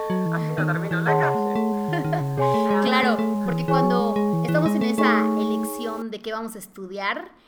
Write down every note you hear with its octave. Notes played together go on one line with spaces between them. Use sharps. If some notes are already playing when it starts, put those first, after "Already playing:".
Already playing: A4 D#5 A5 C#6
F#3
E3
D#3
D#3
E3
E3
D#3 G#4 C#5 F#5 A5 C6
C#3
A3
G#3
A3
G#3
D#3
D#3
C#3
C3 G#4 C#5 G#5 C6
A3
G#3
A3
A3
A3
G#3
F#3
E3
E3 G#4 C#5 G#5 C#6
F#3
G#3
G#3
E3
E3
G#3
A3
A3 D#4 G#4 C#5 G#5 C#6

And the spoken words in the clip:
Así no termino en la calle. claro, porque cuando estamos en esa elección de qué vamos a estudiar,